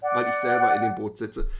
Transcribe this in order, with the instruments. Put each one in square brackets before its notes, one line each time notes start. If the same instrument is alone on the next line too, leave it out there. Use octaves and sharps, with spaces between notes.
[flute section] D5 F#5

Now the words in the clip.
weil ich selber in dem Boot sitze.